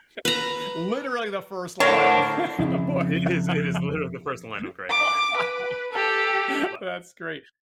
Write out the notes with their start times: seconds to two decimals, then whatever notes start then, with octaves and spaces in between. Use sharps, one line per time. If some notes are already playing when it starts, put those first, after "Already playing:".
0.25 B4 A#5
1.80 A2 D3 D4 A#4 C5 C#5
2.59 F2 C#3 E4
4.90 D6
5.37 B4
5.92 G4 A4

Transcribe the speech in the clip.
Literally the first line in the book. it is it is literally the first line of Greyhawk. That's great.